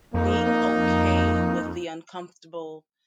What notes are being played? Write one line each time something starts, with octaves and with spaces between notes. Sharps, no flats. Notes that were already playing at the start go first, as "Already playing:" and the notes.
F2 A#3 D#4